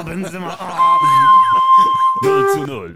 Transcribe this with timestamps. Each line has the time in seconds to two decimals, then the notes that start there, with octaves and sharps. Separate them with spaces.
0.78 C6
2.23 G4